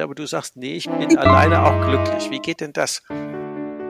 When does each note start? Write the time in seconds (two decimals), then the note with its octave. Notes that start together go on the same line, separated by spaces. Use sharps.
0.85 E3 C4 D4
1.25 F#2 G#3 D#4 E4 E5 C6 D6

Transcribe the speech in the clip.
aber du sagst, nee, ich bin alleine auch glücklich. Wie geht denn das?